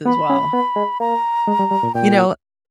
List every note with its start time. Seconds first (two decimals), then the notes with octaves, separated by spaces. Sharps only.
0.05 B3 B5
0.30 C#4
0.53 B3
0.76 G#3
1.00 A#3 A#5
1.47 G#3
1.59 G3
1.71 G3
1.83 A#2
1.95 A#2 G5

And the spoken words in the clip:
as well. You know,